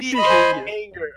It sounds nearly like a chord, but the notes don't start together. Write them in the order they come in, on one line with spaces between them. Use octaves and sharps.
B5 D#5 C6 C5 G#5